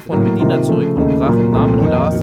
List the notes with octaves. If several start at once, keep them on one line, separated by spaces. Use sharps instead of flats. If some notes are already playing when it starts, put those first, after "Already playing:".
A2 F#3 A#3
C3 D#3 A#3 F4
C#3 F3 A3
D#2 C#3 A3 D#4
A#2 F#3 A#3 F4
C2 A#2 A3 C4
F2 D#3 A#3 D#4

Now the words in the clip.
von Medina zurück und brach im Namen Allahs